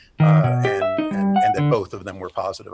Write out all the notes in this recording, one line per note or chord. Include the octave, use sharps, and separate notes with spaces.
D#3
B2
G4
E5
D#4
G3
F#5
D3